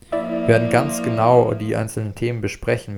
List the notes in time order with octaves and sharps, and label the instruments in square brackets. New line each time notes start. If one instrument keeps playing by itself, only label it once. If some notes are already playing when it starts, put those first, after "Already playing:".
[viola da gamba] F3 A#3 [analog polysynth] E4 D5 E5